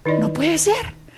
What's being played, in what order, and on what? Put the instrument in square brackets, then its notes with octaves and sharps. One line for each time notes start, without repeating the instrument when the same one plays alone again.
[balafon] D#3 D#4 E4 D5 D#5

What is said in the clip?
no puede ser.